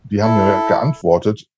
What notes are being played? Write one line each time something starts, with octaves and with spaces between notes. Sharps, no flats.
E4 A4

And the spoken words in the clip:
Die haben mir geantwortet.